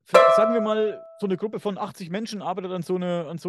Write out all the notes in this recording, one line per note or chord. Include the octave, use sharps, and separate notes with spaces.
C5 D5 E5